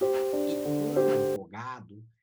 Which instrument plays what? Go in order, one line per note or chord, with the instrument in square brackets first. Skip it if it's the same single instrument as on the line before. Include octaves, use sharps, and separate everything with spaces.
[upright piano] G4 [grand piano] C5
[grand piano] D4
D3
[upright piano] G4 [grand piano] C5